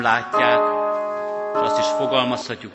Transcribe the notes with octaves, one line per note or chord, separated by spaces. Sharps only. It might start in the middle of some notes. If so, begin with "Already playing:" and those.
Already playing: F#4
G#3 D4 G#4
G#3 D4 A4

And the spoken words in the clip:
látják, és azt is fogalmazhatjuk